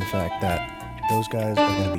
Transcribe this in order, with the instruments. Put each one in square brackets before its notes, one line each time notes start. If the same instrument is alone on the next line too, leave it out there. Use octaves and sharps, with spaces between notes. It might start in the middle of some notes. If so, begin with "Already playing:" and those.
Already playing: [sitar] E4
[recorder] E5
G5
G5
F5
A5
[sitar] D4 [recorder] A5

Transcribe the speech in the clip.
the fact that those guys are going to be